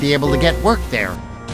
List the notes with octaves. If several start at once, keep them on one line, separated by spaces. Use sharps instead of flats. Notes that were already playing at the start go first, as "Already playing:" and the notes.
B1 E3 F#4 C5 B6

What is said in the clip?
be able to get work there,